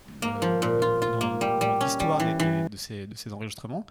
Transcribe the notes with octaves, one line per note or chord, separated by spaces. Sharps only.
A#3
F3
A#2
F4
F4
A#3
G3
G3
C#4
G3
E3
E3